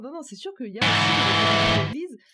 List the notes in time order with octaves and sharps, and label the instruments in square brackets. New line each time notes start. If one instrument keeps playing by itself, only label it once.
[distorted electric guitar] G#2 E3